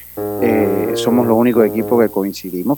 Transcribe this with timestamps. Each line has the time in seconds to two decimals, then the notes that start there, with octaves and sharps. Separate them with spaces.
0.17 G#2
0.39 G2
0.62 G#2
0.86 A#2
1.09 G#2
1.55 G#2
1.78 G#2